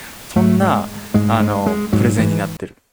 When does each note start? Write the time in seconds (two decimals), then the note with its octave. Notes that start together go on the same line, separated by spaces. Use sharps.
0.36 G#2 A3
0.62 G#3
1.14 G#2 G#3
1.40 G#3
1.66 G#3
1.93 G#2 F#3
2.19 E3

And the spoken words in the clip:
そんな、あの、プレゼンになってる。